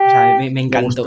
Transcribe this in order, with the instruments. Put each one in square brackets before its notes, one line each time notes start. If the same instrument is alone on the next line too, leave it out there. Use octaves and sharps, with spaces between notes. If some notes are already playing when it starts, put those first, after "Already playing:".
Already playing: [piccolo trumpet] G4